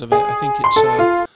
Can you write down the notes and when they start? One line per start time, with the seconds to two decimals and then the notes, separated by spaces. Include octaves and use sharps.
0.12 G#4
0.64 C6
0.76 A4
0.99 F4